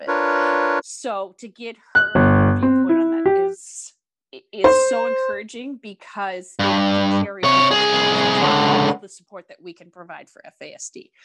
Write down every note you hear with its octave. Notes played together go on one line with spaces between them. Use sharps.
D4 F4 A#4 B4 C#5
F#6
G1
C4
E4
G4
C5
G2
C3 C#5
C2 G#4
C#2 D3